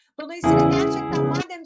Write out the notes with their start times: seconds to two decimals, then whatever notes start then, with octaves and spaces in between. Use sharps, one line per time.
0.43 E1 E2 C#3 E3 E4 G#4
1.09 E1 E2 C#3 E3